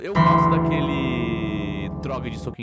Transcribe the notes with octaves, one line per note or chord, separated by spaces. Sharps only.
F#1 D2 E3 B5 C6